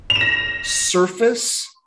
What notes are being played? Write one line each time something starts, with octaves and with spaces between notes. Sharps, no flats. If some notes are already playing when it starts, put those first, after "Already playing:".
F7
E7
A#6